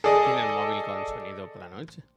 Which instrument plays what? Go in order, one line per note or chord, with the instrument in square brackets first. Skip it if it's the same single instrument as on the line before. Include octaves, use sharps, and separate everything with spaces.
[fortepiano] G#4 [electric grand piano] A4 D5 D#5